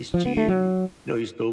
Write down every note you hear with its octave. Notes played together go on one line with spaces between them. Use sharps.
F3
B3
A3
F#3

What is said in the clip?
estive. Não estou